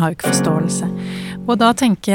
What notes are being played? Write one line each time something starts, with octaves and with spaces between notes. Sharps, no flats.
C#3 F#3 A#3 C4 D5 F#5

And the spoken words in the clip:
har jo ikke forståelse. Og da tenker